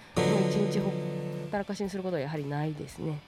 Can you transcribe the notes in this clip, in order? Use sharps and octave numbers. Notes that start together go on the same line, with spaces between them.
B2 D3 F3 F#3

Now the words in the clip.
まあ、一日ほったらかしにすることはやはりないですね。